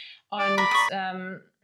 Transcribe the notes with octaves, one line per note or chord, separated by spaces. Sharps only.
D5
A#4 B5
C#6 D#6